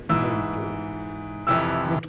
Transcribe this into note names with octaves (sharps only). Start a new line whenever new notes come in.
G#2 E3 E6
F2 C3 E3 E6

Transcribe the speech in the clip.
muito, muito